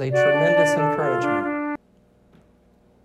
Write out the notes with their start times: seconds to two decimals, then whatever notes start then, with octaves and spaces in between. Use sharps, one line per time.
0.10 F#4 D5
0.32 D4
0.54 D4
0.76 A4
0.98 F4
1.20 D4
1.42 D4